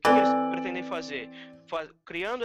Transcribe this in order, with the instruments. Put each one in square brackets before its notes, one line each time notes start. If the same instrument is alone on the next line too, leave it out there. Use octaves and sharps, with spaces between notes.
[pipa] E3 [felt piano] C4 A4 D5